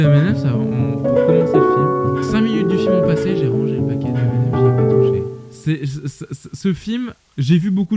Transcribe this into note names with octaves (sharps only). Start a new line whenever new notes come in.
C#3 D5
C#3
A3
C#3
B3 C#5
B4
B3 A4
A4
B3 F#4
C#3
C#3
A3
E3 G4
A4
A3
C#5
C#3 A4
E3 G4
A3
C#3
B2
B2
B2 G4
G4
A3 A4
G4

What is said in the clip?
M&M's pour commencer le film. Cinq minutes du film ont passé, j'ai rangé le paquet de M&M's, j'y ai pas touché. C'est, ce, film, j'ai vu beaucoup